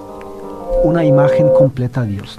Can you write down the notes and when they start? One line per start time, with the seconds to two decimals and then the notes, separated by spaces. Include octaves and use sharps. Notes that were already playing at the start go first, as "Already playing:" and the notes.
Already playing: G2 D#3
0.09 G#3
0.26 D#3
0.43 G2
0.60 F3
0.76 C3
0.94 C3
1.10 A#3
1.27 F3
1.45 C3